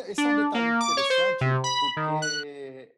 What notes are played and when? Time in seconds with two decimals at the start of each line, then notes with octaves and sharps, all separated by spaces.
0.18 D4
0.54 A#3
0.81 D6
0.97 C#5
1.10 C5
1.41 C3
1.64 B5
1.97 D#3
2.22 F#6